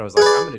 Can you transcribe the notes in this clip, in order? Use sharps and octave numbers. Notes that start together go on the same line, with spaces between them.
G#4 B4 D5